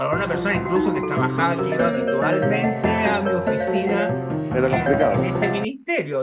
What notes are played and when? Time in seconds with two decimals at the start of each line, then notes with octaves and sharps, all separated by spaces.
0.13 C2 F#4
0.34 F3
0.54 C#2 F#4
0.65 F#4
0.75 F#3 D#4
0.85 F4
0.96 F#3 F#4
1.03 A4
1.11 F#4
1.17 C3
1.38 C#3 A4
1.59 F#3 A#4
1.72 D#5
1.79 A#3 A#4 C#5
1.94 C5
2.00 A#3
2.07 A#4 C#5
2.22 D#3 C5 D#5
2.32 A#4 C#5
2.42 C3 C#5 F5
2.53 D#5 F#5
2.64 A3 D#5 F#5
2.84 F2 D#5 F#5
3.05 F#2 C#5 F5
3.25 F#2 A#4 C#5
3.47 A3 C5 D#5
3.60 C#5 F5
3.67 F#3
3.75 F5
3.86 F3 F#5
3.99 C#5 F5
4.09 C3
4.30 D#3
4.51 D#2
4.72 C#2 D#5 F#5
4.86 C#5 F5
4.93 C#2
5.00 C#5 F5
5.14 C3
5.35 F3
5.42 D#5 F#5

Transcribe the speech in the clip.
una persona incluso que trabajaba, que iba habitualmente a mi oficina, era complicado. En, ese ministerio.